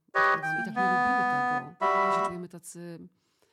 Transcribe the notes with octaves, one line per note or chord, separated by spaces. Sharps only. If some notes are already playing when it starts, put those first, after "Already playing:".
G4 B4 C#5 D#5
G5
B3
G3 F#4 E5 B5